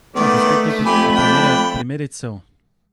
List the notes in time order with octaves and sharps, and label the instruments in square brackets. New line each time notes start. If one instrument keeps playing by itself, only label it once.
[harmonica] D#3 D5 [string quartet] A3 [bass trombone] B3
[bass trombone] F2 [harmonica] G4 G#5 [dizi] B5
[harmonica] D4 G5